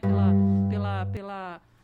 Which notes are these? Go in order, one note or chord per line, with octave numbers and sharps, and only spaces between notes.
G2